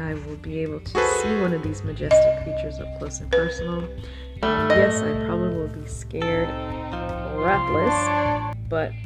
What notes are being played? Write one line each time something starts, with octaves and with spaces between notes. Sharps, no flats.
F#4 G#4 A4 B4 C5
D#5
B4
G3 A3
D#5
C4 D#4 A4
F3
F4 C6
D4 C#5 D5 A5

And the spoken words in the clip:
I will be able to see one of these majestic creatures up close and personal. And yes, I probably will be scared crapless, but